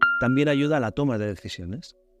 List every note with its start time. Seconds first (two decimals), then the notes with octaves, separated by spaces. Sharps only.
0.03 F6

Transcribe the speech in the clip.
también ayuda a la toma de decisiones.